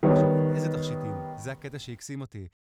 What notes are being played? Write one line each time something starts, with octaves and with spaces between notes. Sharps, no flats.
D#3 G3 B3 B4 C#5